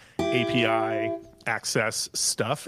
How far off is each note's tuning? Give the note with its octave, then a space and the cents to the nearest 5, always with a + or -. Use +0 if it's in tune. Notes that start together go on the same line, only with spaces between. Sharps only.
E4 +30 G4 +0